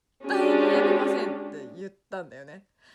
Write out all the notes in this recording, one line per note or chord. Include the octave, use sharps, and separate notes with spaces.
G#3 C#4 D4 F#4 G4